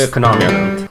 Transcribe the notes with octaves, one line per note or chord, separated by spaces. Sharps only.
A#2
A2
E3
G3